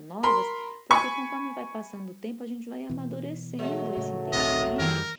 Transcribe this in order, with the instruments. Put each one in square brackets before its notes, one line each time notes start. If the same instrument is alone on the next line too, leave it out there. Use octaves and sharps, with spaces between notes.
[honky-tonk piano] A#4 B5 C6
G#5 B5 C#6
[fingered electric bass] B2 E3
[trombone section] F#3 A3 [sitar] G#3
[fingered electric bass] A2 C#3
[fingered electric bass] D#1 A#1 [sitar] B2 [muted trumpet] D#5
[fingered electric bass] F#2 G3 [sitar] D#3 G4 [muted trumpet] A#4